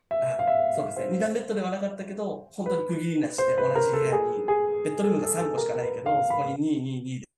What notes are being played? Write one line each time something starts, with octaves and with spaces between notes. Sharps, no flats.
E5
F5
E5
C5
B4
C5
B4
A#4
A4
G#4
G#4
A4
A4
A4
A#4
A#4
B4
F5
B5